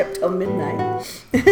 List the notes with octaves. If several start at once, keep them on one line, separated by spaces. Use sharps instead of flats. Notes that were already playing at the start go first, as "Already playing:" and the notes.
Already playing: G4
A2 E3 G3
F#4